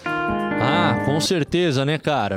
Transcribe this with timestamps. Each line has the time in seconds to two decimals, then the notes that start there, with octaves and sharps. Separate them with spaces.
0.06 D#3 F4
0.28 G#3
0.51 D#3 D4
0.73 G#2
0.96 G#3